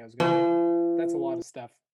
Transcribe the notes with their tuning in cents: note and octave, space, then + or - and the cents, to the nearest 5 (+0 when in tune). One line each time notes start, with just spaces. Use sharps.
F3 -45